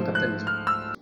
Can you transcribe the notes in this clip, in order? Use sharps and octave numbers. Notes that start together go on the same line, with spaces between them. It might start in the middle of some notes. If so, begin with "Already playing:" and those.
Already playing: G#2 F3 A3
F#6
F6
E6